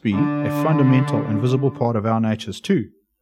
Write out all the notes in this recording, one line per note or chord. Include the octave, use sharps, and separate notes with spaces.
D3 D4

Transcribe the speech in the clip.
be a fundamental and visible part of our natures too.